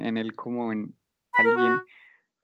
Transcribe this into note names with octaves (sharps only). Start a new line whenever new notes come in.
B5
A#4
F#4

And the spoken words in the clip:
en, él como en alguien